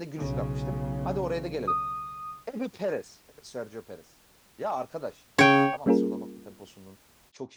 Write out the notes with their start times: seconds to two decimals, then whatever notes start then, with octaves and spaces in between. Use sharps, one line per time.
0.17 B1 C#3
1.67 D#6
5.38 C#3 C#5 G5
5.86 G3 A#3 C#4 F4 G#4 A#4